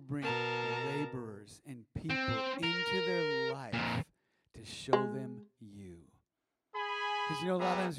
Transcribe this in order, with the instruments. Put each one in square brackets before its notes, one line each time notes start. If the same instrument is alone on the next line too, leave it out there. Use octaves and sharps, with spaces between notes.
[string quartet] B2 A#4 A5 A#5
[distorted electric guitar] C4
A#4
F2 A#2
[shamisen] G#3
[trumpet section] G#4 G#5 B5
G3 B3 G4 G#4 E5 A#5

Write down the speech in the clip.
bring laborers and people into their life to show them you. Because you know, a lot of times